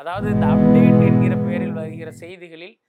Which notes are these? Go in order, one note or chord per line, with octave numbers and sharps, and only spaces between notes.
G#1 B2 E3 G#3 B3